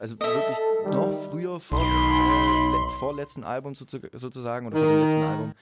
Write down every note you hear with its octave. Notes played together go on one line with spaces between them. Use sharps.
A4 D#5 E5
D#3 G3
B1 D#4 B5 C6
D#3